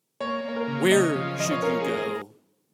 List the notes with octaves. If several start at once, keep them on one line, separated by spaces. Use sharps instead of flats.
A#3 C#5
A#3 C#5
A#4
C#3
C#3 D#5
F3
F3 D#5
C#5
C#4 A#4
G#4
A#4
G#4